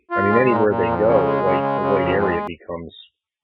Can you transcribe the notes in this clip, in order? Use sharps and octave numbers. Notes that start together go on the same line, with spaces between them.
F4
G#3
A#2
A#2
F2
C#3
G#3
C#3
G#3
C#3
F2
G#3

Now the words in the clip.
I mean, anywhere they go, a white a white area becomes